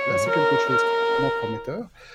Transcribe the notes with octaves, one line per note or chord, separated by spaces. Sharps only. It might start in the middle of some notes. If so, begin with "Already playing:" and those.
Already playing: C#5
A#4
A#4